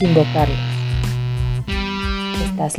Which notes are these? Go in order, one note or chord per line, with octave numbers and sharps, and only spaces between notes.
B2 F5
G3